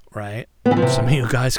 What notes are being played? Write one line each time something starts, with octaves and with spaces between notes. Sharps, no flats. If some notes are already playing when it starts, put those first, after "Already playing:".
B3
E3
F3
C3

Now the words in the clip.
right? Some of you guys